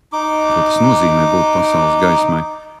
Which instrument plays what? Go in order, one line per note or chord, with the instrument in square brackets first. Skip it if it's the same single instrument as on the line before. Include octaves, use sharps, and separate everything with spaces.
[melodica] D#4 D6